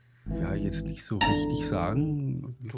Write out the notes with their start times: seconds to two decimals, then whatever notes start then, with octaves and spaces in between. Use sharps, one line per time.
0.26 G#1 E3
1.21 G#1 E2 D3 A#5